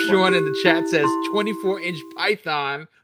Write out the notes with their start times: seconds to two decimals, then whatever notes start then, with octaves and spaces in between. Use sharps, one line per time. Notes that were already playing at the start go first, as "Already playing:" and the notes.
Already playing: E4 G4 F#6
0.29 G4
0.66 E4
1.04 E4 C6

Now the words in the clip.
Sean in the chat says 24 inch python.